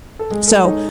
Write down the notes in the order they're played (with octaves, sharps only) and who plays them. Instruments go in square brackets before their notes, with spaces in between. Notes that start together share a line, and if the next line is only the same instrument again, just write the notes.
[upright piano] A4
[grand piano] G#3 [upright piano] G#4
[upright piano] A4
[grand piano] D#4 [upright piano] C#5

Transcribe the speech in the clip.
So